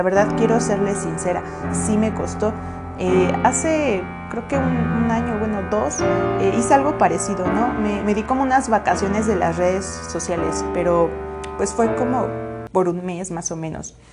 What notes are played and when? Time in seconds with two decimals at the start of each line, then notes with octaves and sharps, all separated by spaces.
0.15 E1 E2 D3 G3
1.61 F1 F2 C#3
3.07 F2 C#3 F3 A#3
4.53 F1 E2 E3
5.99 A#1 A#2 G3 D4 F4
7.45 D2 D3 A3 C#4 F4
8.91 E2 E3 A#3
10.37 D2 D3 G3
11.83 A#2 A3 E4 A4